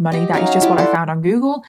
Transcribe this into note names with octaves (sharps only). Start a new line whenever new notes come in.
G4 D#5
F#3 C#4 D#4 F5
E4 F4 G4
A4 D5 F#5 C6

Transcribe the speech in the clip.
money. That is just what I found on Google.